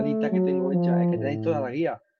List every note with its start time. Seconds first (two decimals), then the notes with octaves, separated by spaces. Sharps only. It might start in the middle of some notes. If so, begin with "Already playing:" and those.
Already playing: A3
0.31 F#3
0.72 F3
1.15 A2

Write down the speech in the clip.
lista que tengo hecha, es que tenéis toda la guía.